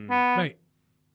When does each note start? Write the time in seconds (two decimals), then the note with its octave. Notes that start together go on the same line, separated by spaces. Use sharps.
0.10 B3